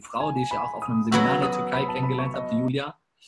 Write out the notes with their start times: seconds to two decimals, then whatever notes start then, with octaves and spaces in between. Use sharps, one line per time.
0.20 G#5
0.51 B5
0.82 D#6
1.12 F#3 B3 F#4 E6
1.42 D#6
1.73 B5
1.88 A5
2.03 B5
2.18 C#6
2.34 D#5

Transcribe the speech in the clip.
Frau, die ich ja auch auf einem Seminar in der Türkei kennengelernt habe, die Julia.